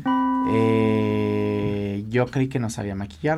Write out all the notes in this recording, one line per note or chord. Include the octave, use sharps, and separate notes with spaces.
C4 B5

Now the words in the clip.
eh, yo creí que no sabía maquillar.